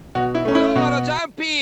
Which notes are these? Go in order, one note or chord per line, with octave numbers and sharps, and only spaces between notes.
B2 F#4
E4
A3 C#4
E4
B2 F#4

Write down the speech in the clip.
Allora Giampi,